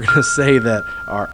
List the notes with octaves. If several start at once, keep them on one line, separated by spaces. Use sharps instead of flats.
F6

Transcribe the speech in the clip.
going to say that our